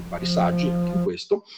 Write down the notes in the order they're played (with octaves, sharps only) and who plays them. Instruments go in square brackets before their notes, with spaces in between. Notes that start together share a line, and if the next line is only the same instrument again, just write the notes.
[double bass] F3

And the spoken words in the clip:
in vari saggi, anche in questo,